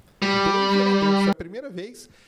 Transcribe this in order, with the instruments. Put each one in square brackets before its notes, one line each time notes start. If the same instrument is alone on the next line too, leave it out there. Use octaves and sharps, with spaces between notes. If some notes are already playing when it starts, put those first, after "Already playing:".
[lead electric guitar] G3